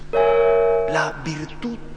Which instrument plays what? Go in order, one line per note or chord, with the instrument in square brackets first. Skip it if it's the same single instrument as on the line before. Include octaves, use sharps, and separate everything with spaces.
[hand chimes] A#4 C#5 E5 G#5